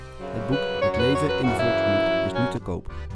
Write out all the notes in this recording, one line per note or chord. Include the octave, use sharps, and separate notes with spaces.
F#2 C#3 F#3
B4
F#2 F#3 C#5
C#5
B4
C#5
B4
F#2 C#3 E3 F#4
E4
F#2 F#3
C#4